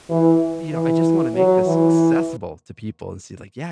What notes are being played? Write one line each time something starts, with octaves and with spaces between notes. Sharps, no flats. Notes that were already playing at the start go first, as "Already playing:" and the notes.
E3
E3
F#3
E3